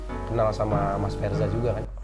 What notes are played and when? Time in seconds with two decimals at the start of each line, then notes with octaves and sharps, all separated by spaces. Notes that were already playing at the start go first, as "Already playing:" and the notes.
Already playing: D#4 F#4
0.09 F#2 F#3 A3 B3
0.71 G1 G2 D#3 A3
1.32 G1 F#2 D#3